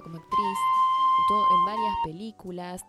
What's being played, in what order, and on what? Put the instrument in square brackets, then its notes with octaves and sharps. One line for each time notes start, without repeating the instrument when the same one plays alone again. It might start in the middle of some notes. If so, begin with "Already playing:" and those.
[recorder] C6
A#5
C6
A#5